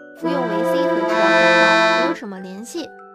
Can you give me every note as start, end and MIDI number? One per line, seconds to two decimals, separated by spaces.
0.23 2.13 53
0.23 2.13 64
1.09 2.10 57